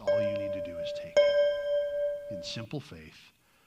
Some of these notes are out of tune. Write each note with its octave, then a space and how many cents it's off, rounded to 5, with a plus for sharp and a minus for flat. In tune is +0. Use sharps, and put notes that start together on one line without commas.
D5 -5
D5 -20